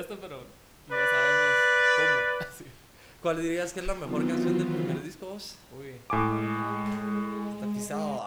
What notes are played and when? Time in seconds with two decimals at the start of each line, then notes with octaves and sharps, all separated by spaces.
0.91 B4 D5
4.03 D#3 E3 F#3 B3 C4 F4
6.10 A2 G#3 G#5 D6